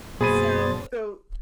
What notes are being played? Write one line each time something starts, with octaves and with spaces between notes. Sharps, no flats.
F#2 B2 A#3 G#4 C5 B5 A6 D#7